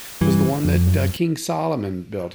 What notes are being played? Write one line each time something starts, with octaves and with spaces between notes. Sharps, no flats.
G2 E3
F2
F#2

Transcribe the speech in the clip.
was the one that uh, King Solomon built.